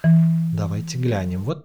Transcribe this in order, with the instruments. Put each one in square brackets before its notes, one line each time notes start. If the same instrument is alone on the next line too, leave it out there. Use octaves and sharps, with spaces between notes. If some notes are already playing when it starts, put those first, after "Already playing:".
[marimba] E3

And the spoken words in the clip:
Давайте глянем. Вот